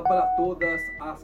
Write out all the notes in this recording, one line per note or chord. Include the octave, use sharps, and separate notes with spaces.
F#5
B6